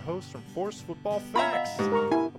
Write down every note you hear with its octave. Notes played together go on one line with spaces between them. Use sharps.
F4 E5 F5 A#5 B5
D#5 F5 F#5 E6
G#2 G4
A#4 A#5 C#6
E4 G#5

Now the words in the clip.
hosts from Force Football Facts, a